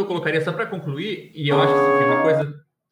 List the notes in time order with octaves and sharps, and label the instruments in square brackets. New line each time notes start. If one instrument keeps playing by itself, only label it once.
[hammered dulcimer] C#3 B3 D4 [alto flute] G#4 [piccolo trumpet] C#5
[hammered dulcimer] D#4 F5